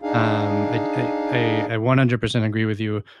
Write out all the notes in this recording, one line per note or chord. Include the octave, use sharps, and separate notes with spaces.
D4 D#4 G#4 F5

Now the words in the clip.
um, I, I, I I 100% agree with you